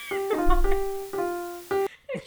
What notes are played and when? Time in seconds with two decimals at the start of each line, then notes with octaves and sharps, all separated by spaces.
0.11 G4
0.33 D#4
0.38 F4
0.64 G4
1.13 G4
1.18 F4
1.71 G4